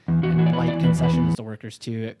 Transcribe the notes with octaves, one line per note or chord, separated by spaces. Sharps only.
E2
E2 F#4
E3 F#4
D5
E3 B4
E2 D5
E2 B4
E2 B4
B3